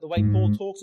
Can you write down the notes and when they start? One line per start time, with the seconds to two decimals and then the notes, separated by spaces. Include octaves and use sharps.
0.17 G#2